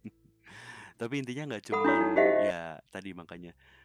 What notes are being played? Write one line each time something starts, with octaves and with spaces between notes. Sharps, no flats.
A4 F#5 B5 D#6
D4 E4 F#4 C#5
D#4
F#4 G4 C5 D#5 E5 F#5